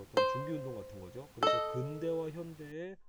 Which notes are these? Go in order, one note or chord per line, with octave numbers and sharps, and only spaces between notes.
C5
A4 D#5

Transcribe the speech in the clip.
어떤 준비 운동 같은 거죠. 그래서 근대와 현대의